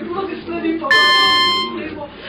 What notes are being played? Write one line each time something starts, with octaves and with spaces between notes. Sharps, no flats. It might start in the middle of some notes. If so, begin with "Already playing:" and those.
C6 A6